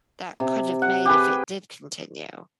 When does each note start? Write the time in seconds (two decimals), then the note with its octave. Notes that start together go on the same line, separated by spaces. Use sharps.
0.40 C3
0.82 F#5
1.06 G4 G#4 B4